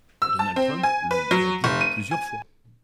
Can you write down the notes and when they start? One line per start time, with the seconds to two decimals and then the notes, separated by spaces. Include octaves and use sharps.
0.22 E6
0.39 A5
0.56 C4
0.83 G#5
1.11 B4
1.31 F#3
1.64 F1
1.81 D#7
2.11 G#5